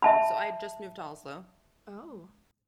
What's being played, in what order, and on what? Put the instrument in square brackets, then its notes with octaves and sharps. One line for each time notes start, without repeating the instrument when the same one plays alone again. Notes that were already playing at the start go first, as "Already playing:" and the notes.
[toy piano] E5 A5 B5